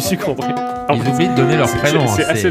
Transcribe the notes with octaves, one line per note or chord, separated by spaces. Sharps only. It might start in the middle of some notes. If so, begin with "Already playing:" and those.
Already playing: A#3 C4
B3
B3
B3
B3
F4
G4
C5
D5
D#5
F5
F5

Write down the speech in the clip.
sucre André. Ils oublient de donner leur prénom. C'est hein, assez